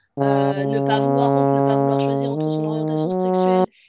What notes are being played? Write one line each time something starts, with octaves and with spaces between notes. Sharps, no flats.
C#3
C#3
D#3
F#3